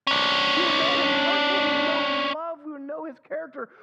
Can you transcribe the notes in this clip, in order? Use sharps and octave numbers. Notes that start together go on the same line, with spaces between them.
C#4 D4